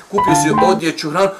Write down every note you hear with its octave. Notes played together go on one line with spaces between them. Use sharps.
B5
D3 F5 A5
A3 C6
G5 B5